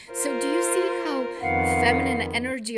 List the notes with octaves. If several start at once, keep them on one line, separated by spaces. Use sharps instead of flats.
F4 A#4 C5
F2 D#3 B3 F5 F#5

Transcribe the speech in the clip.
so, do you see how feminine energy